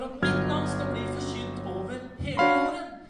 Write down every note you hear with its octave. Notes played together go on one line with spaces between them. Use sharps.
G1 F#3 F6 G#6
D4 F#4 C#5 F5 B5 C6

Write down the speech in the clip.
at mitt navn skal bli forkynt over hele jorden.